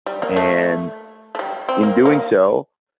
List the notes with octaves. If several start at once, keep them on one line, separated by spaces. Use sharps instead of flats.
G3
A#3
A3
A3
G3
C4
A#3
A#3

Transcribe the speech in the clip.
And in doing so,